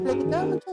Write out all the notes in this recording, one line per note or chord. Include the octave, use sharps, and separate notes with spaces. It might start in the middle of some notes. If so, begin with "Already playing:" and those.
Already playing: F#3
C#4 G#4
D#3
A#3 C#4 G#4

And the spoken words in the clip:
platicaba mucho